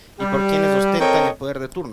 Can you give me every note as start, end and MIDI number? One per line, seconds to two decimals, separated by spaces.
0.19 0.95 55
0.99 1.29 60
0.99 1.29 69
0.99 1.29 70
0.99 1.29 73
0.99 1.29 75
0.99 1.29 79